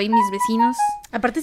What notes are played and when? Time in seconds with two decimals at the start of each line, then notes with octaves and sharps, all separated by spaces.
0.12 A#5
0.20 B5
0.40 B5
0.59 A#5
0.79 G#5